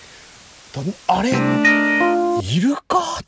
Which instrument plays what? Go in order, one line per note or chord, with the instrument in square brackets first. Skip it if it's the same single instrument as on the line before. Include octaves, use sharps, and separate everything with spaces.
[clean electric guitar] C2 C3 C4 [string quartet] A3 D4
[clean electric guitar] A#4 D#5
[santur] F4